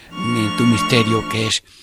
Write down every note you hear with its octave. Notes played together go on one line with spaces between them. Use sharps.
F3 A3 D4 C#6 F6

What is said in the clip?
en tu misterio que es